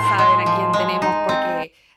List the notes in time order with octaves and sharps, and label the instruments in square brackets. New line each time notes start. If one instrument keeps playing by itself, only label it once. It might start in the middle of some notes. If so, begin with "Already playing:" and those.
Already playing: [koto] A2 [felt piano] C6
[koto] G#3
F3
G#3
D#4
C4